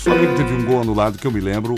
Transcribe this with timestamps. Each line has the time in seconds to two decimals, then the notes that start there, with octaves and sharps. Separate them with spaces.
0.06 F3 B3